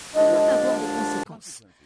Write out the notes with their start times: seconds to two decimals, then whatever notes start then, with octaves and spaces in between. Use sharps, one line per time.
0.15 D#2 D3 F3 G#3 D4 D#5